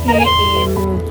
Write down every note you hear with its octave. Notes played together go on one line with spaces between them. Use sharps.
A#5
D#5
G#5
C6